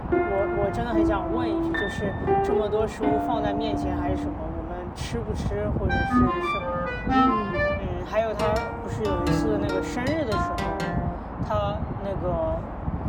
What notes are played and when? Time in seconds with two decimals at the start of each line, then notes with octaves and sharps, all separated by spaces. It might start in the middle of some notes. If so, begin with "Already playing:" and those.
0.12 F4
0.92 E4
1.74 A6
2.27 G4
2.49 G#4
3.03 D4 B4 D#5 F5
5.88 G5
6.10 B3
6.26 F4
6.42 D6
6.59 F3
6.85 B4
7.09 C4
7.27 F4
7.53 D5
8.39 A#3
8.56 A#4
9.05 D4
9.27 E3
9.69 A#4
10.07 B5
10.32 F4
10.58 G3
10.80 F3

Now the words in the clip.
我我真的很想问一句，就是这么多食物放在面前还是什么，我们吃不吃或者是什么？嗯，嗯，还有他不是有一次那个生日的时候，他那个